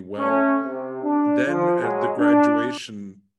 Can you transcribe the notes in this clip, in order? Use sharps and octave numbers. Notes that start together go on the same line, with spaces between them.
A3 C#4
C3
D4
F3
F#3 G#3
D4